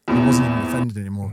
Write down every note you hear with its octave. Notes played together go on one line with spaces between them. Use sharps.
A#1 E2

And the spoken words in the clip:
He wasn't even defending anymore.